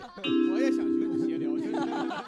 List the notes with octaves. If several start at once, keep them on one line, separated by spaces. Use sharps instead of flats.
C4 D4 E4 G4 G#4